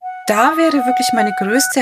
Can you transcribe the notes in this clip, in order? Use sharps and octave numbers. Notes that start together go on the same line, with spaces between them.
F#5
D#6
F#5
F#6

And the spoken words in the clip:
da wäre wirklich meine größte